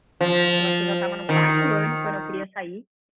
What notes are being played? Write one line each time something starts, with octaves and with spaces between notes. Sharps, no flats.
F3
D#3